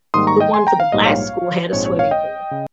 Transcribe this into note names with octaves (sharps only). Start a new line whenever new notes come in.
G#2 D#3 G3 A#3 C6 D#6
A#5 C#6
D#5 G5
G#5 C6
G5 A#5
F5
A#1 G#2 G3 A#3 D#5
C#5 F5
A#1 G#2 F3 G#3 C4 C#5
C#5
C#5 F5
D#5 G5
C#3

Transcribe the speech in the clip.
The one for the black school had a swimming pool